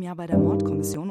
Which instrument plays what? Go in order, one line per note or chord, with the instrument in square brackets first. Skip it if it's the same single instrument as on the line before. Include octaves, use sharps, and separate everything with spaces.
[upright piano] G2 D#3 G3